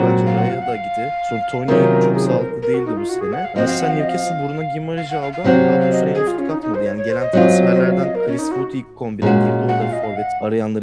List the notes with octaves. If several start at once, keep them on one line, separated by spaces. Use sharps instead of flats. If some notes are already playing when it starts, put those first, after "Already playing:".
Already playing: A#2 F#3 C4 F#4
F5
F#5
F5
F#5
F5
C3 D#3 F#3 C#4 F4 A#4
G#4
C5
A#4
A#4
F#4
D#4
F4
F#4
G#4
F#5
F5
F3 C4 F#4 D#5
F5
F#5
F5
D#5
F5
F5
F#5
F5
F5
C3 F#3 C4 F#4
F5
D#5
G#4
F4
C#4
D#4
D#4
C5
C#5
C#5
C5
D#5
F#3 C4 F4
C5
C#5
F5
D#5
A#4
C#4
D#4
F#4
A#2 G#3 C#4 F#4
F#5
F5
D#5
F5
F#5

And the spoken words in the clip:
bence Raya da gidi. Sonra Tony çok sağlıklı değildi bu sene. Mesela Newcastle Bruno Gimareş'i aldı ama kadrosuna henüz katmadı. Yani gelen transferlerden Chris Wood ilk 11'e girdi. O da forvet arayanlar